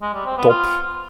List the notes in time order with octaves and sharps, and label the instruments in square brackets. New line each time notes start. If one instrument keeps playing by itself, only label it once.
[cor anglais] G#3
G3
C4
B3
F4